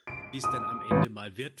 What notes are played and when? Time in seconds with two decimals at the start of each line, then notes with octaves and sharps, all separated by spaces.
0.07 D7
0.44 D#6
0.91 A1